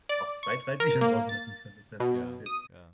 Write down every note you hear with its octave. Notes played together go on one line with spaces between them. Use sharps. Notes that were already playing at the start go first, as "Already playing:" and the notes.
D5
C#6
A#4
A#3
A6
B2
D#6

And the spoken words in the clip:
auch zwei, drei Bücher draus machen können. Das ist dann so ein Ja, bisschen ja.